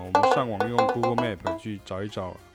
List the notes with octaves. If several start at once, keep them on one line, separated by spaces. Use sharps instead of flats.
D4
C4
B3
B3
C4
B3
C4
E4
E4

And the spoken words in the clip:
我们上网用 Google Map 去找一找